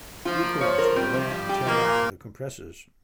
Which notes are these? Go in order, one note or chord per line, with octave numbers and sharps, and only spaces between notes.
F3 F4
A#3
F3 C#5
A#4
G3 C4
F3
F3
G4
F3 A#3
A#2